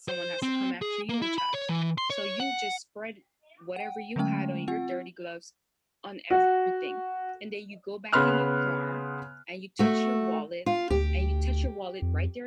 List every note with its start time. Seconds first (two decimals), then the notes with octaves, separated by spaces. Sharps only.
0.09 C5
0.42 C4
0.82 G#4
1.09 A#3
1.22 E4
1.38 B5
1.54 C#5
1.69 E3
1.98 C6
2.10 C#5
2.40 F#5
3.76 F#5 G5
4.16 D3 F#3 G#3 A3 C#4 G5
4.68 C4 F4 F#5
6.31 F#4
8.13 C#3 B3 B5 C6 F6 F#6
9.79 A3 F#4
10.66 F4
10.90 D2 G4
12.02 F2